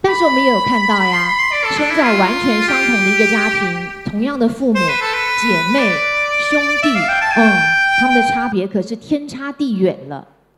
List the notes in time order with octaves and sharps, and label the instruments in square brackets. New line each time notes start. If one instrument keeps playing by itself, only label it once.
[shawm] B5
C6
B5
C6
D5
A4
D4
E4
F4
G4
C5
B4
A4
B4
D5
E5
F5
G5
A5
G5